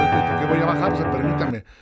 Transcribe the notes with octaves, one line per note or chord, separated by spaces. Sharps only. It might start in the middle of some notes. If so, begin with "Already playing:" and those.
Already playing: E2 G5
E2
E2
D3
D3
E2
E2
D3